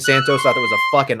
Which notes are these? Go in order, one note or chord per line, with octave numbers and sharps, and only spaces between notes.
F#6
E6
F#6
C#6
C6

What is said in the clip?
Santos. Thought that was a fucking